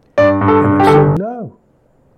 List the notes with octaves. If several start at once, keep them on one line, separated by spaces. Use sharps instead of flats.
G2 D5
G2
A4
G2
G4
G1 A4
G4